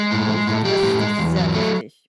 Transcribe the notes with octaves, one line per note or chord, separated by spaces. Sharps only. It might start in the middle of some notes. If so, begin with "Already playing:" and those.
Already playing: G#3
A2
G#3
A2
F3 G4
A2
G#3
E2
F#3
A3